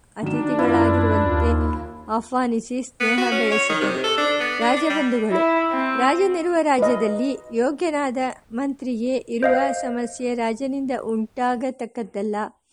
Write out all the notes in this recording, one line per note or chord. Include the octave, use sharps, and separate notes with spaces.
D#3 F#3 D4 E7
F#2 C#4 E4 F4 B4
D#2 F4
B3
F#4
C#4
C#5
D#3
C3
A4
D4
B3
D4
D4
G3
E4
C4
B4 D#5
C5 D#5 F5